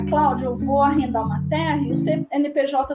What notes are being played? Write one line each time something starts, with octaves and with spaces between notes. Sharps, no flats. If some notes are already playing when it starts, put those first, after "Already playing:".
Already playing: E2 D3 G3 D4 F#4
E2 B2 A3 C#4
F#2 D3 F#3
C#3 E3 A3 C#4 E4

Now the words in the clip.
Cláudia, eu vou arrendar uma terra e o CNPJ